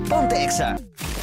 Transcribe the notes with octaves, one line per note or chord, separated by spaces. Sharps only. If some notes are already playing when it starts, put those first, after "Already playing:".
Already playing: A#2 G3 D4 F4
F5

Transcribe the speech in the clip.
ponte EXA.